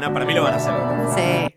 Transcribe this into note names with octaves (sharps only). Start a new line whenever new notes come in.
D3 F#4
E1
D5
A#3
D2 E5
D3 D5
E1
A#3
D2
D3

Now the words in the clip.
No, para mí lo van a hacer de otra forma. Sí.